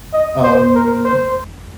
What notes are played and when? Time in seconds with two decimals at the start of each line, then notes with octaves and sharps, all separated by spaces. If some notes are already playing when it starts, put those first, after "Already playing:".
0.13 D#5
0.44 C5
0.75 A#4
1.05 C5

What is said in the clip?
嗯，